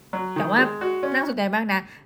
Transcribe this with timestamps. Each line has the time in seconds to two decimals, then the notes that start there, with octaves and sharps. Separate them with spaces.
0.13 F#3
0.36 D#3
0.58 G#3
0.81 F#4
1.03 C#4